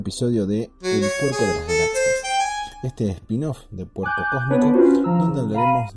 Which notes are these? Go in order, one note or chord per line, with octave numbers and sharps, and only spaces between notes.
F#3
C#5
G#4
A4
C5
G5
G#5
G#5 D6 F#6 G6
B3 D4 B4 C#5
C#4 D4 F4 F#4 B4 C5
F3 A#5 E6
C#3
F5 A#5 B5 D#7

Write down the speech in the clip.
episodio de El Puerco de las Galaxias. Este spin-off de Puerco Cósmico, donde hablaremos